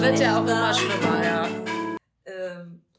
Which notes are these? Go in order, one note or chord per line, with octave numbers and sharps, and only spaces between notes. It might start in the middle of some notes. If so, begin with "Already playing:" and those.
Already playing: A2 E3 A3 C#4
F#4
E4
G#2 F#3 A3 D4
C#4
D4
E4